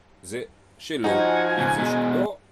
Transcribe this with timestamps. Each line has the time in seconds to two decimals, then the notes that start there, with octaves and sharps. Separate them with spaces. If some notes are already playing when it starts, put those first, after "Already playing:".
1.04 F3 D#4 F#4 G#5
1.58 C#2 G#2
1.78 B2 G#3